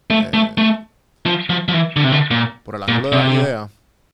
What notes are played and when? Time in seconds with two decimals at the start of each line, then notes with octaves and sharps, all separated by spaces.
0.10 A3
0.34 A3
0.58 A3
1.26 F3
1.50 F3
1.68 F3
1.73 E3
1.96 D3
2.04 C3
2.12 D3
2.31 A#2
2.88 A#2
3.12 C3